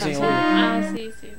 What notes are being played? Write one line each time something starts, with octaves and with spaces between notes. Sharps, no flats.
G3 D#4 F4